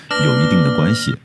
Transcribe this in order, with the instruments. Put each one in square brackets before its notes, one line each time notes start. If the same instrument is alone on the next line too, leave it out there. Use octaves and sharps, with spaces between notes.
[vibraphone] A#3 B4 [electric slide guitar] D4 [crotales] F6 A#6